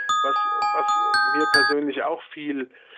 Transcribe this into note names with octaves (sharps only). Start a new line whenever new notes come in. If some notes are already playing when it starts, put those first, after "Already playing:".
Already playing: G#6
D#6
G#5
G#5
D#6
G6
D#6
G#6